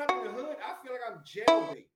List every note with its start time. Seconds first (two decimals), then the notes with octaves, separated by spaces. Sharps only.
0.09 F#4
1.48 E4